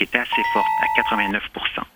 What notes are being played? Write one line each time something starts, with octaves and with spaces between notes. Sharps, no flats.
A#5
B6
A5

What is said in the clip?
était assez forte, à 89